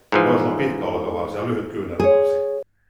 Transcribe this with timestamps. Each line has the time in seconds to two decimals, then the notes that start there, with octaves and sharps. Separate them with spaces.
0.12 G#2 E3 F3
2.00 G#4 C#5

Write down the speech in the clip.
Ja toisella on pitkä olkavarsi ja lyhyt kyynärvarsi.